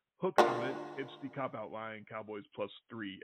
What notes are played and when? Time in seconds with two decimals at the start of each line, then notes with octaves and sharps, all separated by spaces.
0.38 D3 F4 A#4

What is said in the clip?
hook on it. It's the cop-out line, Cowboys plus three